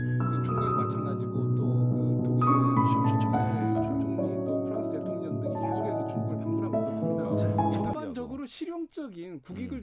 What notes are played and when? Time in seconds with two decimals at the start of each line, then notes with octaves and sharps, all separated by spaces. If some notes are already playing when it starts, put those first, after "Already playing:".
Already playing: B1 G#6
0.20 F#3 E6
0.49 F#3 D#6
0.58 E6
0.67 D#6
0.77 A2
1.06 F#3
1.35 B1
1.63 B1
1.91 B1
2.19 B1
2.41 D#6
2.47 C#4 C#6
2.76 A2 B5
3.04 A2 A5
3.33 A2 F#5
3.61 E4
3.76 E5
3.90 C#4
4.18 F#3 C#5
4.46 C#4 D#5
4.75 E4 E5
5.02 F#3 D#5
5.31 A2
5.45 C#5
5.55 A5
5.59 E4 G#5
5.71 F#5
5.80 E5
5.88 E4 D#5
6.16 A2
6.45 E4
6.73 A3 E5
7.02 E3
7.30 G#2
7.58 E3 G#5